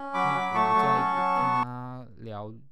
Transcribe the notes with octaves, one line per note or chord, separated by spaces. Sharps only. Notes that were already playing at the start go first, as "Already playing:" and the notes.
Already playing: C#4
F#3 B5 D6
F#3
A3 A5 C#6
F#3
C#4
F#3
B3